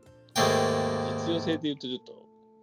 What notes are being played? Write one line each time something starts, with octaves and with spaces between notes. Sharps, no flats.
D#2 G#2 A3 A#3 G5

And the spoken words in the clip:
あ、実用性で言うとちょっと、